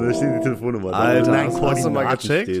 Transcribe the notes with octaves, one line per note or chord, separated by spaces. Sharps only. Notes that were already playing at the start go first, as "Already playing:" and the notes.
Already playing: F2 E3 G3 A#3
E4
F2 C#3 F3 C4 E4
F4